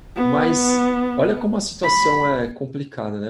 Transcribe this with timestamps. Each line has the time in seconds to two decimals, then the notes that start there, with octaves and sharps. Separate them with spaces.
0.16 B3
1.83 B5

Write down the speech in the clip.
Mas olha como a situação é complicada, né?